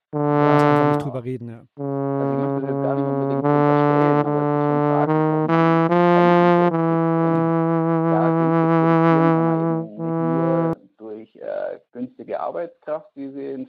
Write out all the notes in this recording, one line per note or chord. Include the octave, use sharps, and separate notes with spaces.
D3
C#3
C#3
D3
D3
D#3
E3
F3
E3
E3